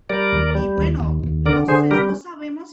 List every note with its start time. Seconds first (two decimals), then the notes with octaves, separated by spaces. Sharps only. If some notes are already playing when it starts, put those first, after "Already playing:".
0.10 G3 A#4 D5
0.33 D#2
0.55 G3
0.78 D#2
1.00 D#2
1.24 D#2
1.46 D3 A#4 D5
1.68 D3 G#4 C5
1.91 G3 G4 A#4